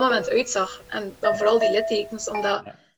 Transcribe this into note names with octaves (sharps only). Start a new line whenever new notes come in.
B4
E5
E5
G#5